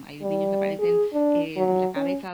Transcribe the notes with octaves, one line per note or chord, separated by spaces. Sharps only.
G3
G#4
D4
F#3
C#4